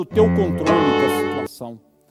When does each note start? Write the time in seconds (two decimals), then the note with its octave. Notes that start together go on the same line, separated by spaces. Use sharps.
0.13 F2
0.66 G2 G#3 F#4 A4